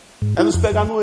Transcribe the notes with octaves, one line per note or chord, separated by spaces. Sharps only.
G#2
E4
F2
F#2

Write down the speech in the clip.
é nos pegar no